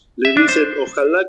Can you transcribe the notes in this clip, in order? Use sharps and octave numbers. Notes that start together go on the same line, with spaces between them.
E5
D4
C5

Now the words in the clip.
le dicen, ojalá